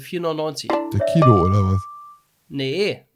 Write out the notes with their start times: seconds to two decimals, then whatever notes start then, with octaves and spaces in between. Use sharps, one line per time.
0.70 D3 D4 E4
1.00 C#5 D5 E5
1.22 D#5 D6